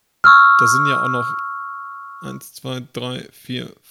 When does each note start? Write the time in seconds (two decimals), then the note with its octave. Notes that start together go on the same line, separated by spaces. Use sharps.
0.24 C#6 E6 F6